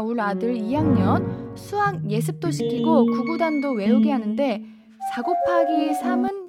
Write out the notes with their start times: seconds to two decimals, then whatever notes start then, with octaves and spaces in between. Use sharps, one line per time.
0.16 F#3
0.72 G#1 B2 F#3 G#3 A#3 C#4
1.86 D#3
2.46 D3
2.60 A#3
2.77 A#3
3.08 C#6
3.27 C#7
3.86 A3
5.01 G5
5.23 F5
5.41 C#5
5.59 F5
5.73 D4
5.87 F#5
6.03 B3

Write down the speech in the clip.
우리 아들 2학년 수학 예습도 시키고 구구단도 외우게 하는데 4 곱하기 3은